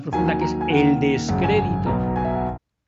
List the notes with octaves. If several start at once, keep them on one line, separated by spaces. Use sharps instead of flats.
D#2 D#3 F#3 A#3 G#5
G#5
A#5
G#5
D#2 D#3 A#3 F#5
G#1 F#2 C#3 F#5
G#5
G#5
B1 B2 F#3 A#5
G#5
E5
F#5